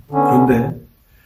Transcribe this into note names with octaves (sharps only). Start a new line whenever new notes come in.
D3 B3 C#4